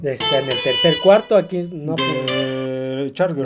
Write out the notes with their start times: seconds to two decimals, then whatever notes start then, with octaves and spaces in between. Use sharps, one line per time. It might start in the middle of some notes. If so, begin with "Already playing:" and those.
0.22 A4
0.51 B4
1.99 C5
2.29 D5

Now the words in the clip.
este, en el tercer cuarto. Aquí no apunté. de Chargers.